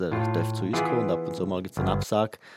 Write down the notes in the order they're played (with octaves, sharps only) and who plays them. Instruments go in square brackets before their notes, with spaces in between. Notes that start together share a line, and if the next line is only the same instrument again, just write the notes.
[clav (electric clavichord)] A2 F4
E3 B3 E4 F4 G#4
G1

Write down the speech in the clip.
er zu uns kommen und ab und zu mal gibt es eine Absage,